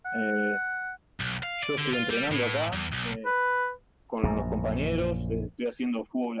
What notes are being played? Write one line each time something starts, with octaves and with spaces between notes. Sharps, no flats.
F#5
B1
F5
D5
D3
F4
G3
A2
E2
B1
B4
A#1 F#2